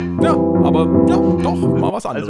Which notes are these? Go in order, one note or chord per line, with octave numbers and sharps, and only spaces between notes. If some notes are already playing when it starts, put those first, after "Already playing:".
Already playing: F2
E3 G3 C4
F2
E3 G3 C4
F2
C3 E3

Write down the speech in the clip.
ja, aber ja, doch, mal was anderes.